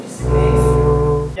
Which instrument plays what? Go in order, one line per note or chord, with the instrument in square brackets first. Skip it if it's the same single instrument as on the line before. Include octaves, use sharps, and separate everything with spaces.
[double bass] B1 [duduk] D3